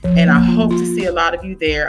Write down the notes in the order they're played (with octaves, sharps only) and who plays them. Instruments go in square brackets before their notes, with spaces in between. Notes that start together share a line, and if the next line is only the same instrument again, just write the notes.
[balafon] F3
A#3
F4
F4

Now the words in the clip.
and I hope to see a lot of you there.